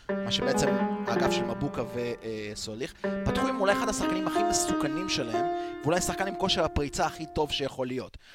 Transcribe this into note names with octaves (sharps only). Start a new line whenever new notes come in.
G3
B3
G#3
G3
G#3
G3
F3
G3
G3
B3
C4
C4
D#4
F4
D#4
F4